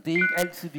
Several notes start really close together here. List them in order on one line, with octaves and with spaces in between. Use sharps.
C7 D7 F#6